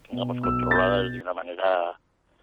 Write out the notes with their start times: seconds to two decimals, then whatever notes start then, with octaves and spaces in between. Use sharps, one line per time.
0.12 B2
0.43 B1 E6
0.71 A6
0.75 B2 G6